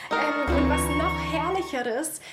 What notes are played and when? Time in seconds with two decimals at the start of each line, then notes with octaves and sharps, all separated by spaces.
0.11 D#4 A#4 A#5 C#6
0.48 D2 D3 E3 C4 F4 B4 C5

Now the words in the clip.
ähm, und was noch Herrlicheres,